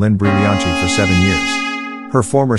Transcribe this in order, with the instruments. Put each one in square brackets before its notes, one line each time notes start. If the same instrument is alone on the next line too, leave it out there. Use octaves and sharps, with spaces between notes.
[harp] A#3 C4 C#4 [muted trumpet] G#4